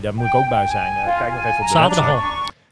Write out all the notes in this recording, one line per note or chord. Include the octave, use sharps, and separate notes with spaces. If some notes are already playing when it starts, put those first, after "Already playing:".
G5
G#5
F4
G#5
A#5
D4
C#6